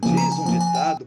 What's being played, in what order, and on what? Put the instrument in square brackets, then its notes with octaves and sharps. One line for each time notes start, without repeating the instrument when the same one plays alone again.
[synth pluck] C#3 F3 A#3 [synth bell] G#5
[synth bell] A#5
G#5
[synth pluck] F3 A#3 F4 [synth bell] G#5
[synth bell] G#5
G5